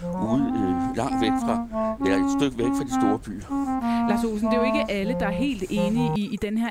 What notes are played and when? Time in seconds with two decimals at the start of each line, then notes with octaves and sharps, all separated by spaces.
0.01 F3
0.14 F#3
0.26 A3
0.38 A#3
0.50 C4
1.10 C4
1.25 C4
1.40 A#3
1.71 A3
2.00 C#4
2.61 C#4
2.90 C4
3.50 C#4
3.66 C4
3.81 A#3
4.41 A3
5.01 F3
5.76 F3
5.92 D#3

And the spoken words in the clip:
ude øh, langt væk fra, eller et stykke væk fra de store byer. Lars Olsen, det er jo ikke alle, der er helt enige i, i den her